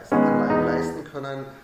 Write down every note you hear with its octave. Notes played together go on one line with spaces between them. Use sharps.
D#3 G#3 B3 C#4
E2 D#4